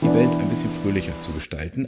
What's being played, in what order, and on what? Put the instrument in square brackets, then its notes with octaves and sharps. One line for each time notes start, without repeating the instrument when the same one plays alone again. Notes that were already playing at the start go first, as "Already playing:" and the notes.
[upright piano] E3 B3 D4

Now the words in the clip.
die Welt ein bisschen fröhlicher zu gestalten.